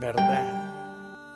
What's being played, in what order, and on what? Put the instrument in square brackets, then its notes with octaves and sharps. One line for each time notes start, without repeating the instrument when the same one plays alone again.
[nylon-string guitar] G3 [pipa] G5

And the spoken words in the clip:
verdad.